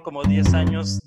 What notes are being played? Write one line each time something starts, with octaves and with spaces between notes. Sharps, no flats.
G2
F2
G2